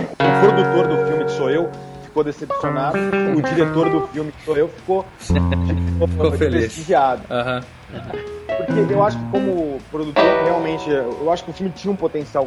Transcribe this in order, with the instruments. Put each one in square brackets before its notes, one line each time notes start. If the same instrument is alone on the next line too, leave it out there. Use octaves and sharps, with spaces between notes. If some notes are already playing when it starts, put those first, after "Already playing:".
[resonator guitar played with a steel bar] C#3 F#3 [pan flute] A#4
[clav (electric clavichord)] C#5
D3
G3
G3
C4
D#3
G4
[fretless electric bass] F2
[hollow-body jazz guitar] G#4
C#5 E5
E3 C4
C3 D#3
A#2
C4
[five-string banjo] F#3 E4 G4 B4 D#5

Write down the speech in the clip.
o produtor do filme, que sou eu, ficou decepcionado. o diretor do filme, que sou eu, ficou, ficou, ficou prestigiado. Uhum. Porque eu acho que, como produtor, realmente, eu acho que o filme tinha um potencial